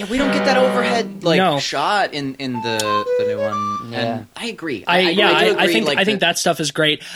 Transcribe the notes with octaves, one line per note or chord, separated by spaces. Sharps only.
G3 B3 D#4
A5
C6
B4
C#5
D6
F4 G4 G#4 D#5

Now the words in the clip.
Yeah, we don't get that overhead like No. shot in in the the new one. Yeah. And I agree. I, yeah, I, do I, think like, I think the- that stuff is great.